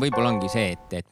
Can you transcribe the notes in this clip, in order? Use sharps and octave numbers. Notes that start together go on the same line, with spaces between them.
C5 F#5 A5 C#6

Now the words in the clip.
võib-olla ongi see, et, et